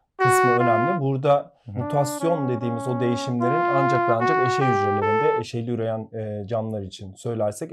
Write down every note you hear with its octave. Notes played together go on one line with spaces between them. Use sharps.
F#4
F4
D4
C#4
C#4
F4
F#4
G4
A4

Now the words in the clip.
kısmı önemli. Burada Hı hı. mutasyon dediğimiz o değişimlerin ancak ve ancak eşey hücrelerinde eşeyli üreyen e, canlılar için söylersek